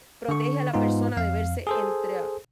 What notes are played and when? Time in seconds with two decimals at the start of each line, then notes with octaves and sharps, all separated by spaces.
0.29 D3 C#6
0.74 G#2 B3 D#4 F4
1.17 F2 F5
1.67 G#4 A4 C5